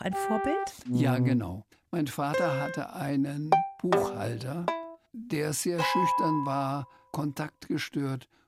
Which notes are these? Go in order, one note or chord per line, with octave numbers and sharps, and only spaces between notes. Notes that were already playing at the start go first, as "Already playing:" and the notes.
G4
B2
C5
G5
G3 B3
E4
C5 G#5 B5